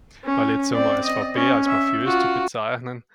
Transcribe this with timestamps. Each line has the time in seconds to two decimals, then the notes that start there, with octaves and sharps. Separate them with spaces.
0.24 C#4
0.73 C4 D5
1.05 D#5
1.35 C#4
1.68 E5
2.04 F4 F#4